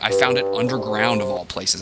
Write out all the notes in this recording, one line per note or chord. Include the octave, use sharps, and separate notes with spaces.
G2
G2
G2
G#2
C3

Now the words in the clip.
I found it underground of all places.